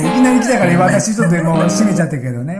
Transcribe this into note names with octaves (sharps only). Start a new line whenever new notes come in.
B3 A4 C5 D5 G#5
C#3 B3 C4 D4
E3
F#3 G3 D#4 D#5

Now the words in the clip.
ね、いきなり来たから私ちょっともう閉めちゃったけどね。